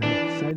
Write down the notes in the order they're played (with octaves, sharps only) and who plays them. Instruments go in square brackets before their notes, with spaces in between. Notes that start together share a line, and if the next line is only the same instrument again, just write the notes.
[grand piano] E3 [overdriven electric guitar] D4